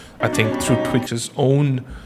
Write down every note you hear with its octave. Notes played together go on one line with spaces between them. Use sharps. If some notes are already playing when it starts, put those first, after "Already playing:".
B2 D#4
D4
B2
C#4
G3
B2 D#4
G3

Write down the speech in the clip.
I think, through Twitch's own